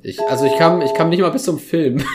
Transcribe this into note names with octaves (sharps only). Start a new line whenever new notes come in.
G#4 E5 A5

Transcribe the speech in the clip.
Ich, also ich kam, ich kam nicht mal bis zum Film